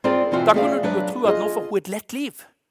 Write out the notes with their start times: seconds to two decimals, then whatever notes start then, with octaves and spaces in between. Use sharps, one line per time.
0.04 C4 F4 G#4 A#4 C5 D5
0.31 B2 E3 C4 F4 F#4
0.54 A3 C4 G#4 B4 D5 F5
0.83 F#3 D4 B4
1.25 F4 G#4 D#5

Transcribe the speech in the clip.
Da kunne du jo tro at nå får hun et lett liv.